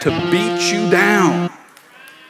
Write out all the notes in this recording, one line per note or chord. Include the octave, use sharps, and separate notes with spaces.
E3
F3